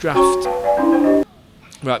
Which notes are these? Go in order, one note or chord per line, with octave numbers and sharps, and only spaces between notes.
C#4 F#4 C#5 G5 A#5 C#6
B4 F5 G5 A5
D5 F5 G#5
C#4 D4 E4 C6
D4 C5 G5
G4 D#5